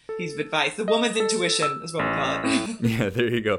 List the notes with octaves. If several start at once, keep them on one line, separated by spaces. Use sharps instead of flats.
A4
D#5
A4
E6
A1
A2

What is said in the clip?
piece of advice. The woman's intuition is what we call it. yeah, there you go.